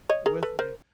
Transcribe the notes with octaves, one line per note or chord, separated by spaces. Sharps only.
C#5 D#5
G#4 A#4
A4 B4
A#4 C5